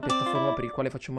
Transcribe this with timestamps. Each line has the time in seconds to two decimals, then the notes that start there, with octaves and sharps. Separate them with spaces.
0.03 D4
0.09 C4 D5
0.26 F4
0.35 E4